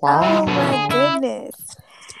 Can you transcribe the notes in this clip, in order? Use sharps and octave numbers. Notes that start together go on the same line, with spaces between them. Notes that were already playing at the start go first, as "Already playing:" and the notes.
E3 F3
B2 D3
G#4
E4